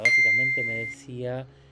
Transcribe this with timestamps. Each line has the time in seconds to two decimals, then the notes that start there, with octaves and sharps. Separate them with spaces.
0.05 C7